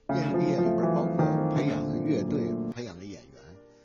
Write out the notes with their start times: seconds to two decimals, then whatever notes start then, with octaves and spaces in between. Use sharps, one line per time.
0.09 C#3 A3
0.28 F#3
0.34 F3
0.46 C4
0.58 F3
0.65 A3
0.82 E3 F#3
1.01 C4
1.19 D#3 A3
1.37 C4
1.56 D3 A3
1.74 A#2
1.93 A#2
2.11 F#3
2.28 A#2
2.47 A3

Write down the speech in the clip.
面临毕业里边包括培养的乐队、培养的演员，